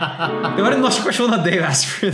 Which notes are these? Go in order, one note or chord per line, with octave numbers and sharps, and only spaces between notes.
D3 G#3 A3 B3 D#4 F#4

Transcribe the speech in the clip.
Det var en norsk versjon av Dave Asprey.